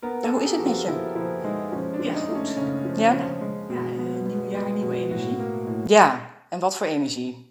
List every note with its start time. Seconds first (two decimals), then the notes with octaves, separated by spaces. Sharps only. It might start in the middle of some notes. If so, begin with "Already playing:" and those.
0.02 B3 A#4
0.23 A4
0.30 B3
0.36 G#4
0.45 G4
0.58 F3 F#4
0.66 F4
0.88 F3 E4
1.15 F3 E4
1.44 G#3 D#4
1.72 F3 C#4
1.94 D4
2.00 F3
2.14 D#4
2.29 A3
2.35 C#4
2.56 C#3 C#4
2.85 F3
2.99 C#4
3.13 F3
3.41 G#3
3.70 B2
3.97 B3
4.25 B3
4.54 G#3
4.82 B2
5.11 A2 F#4
5.39 A#3
5.67 A2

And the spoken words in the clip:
nou, hoe is het met je? Ja, goed. Ja? Ja, ja uh, nieuw jaar, nieuwe energie. Ja, en wat voor energie?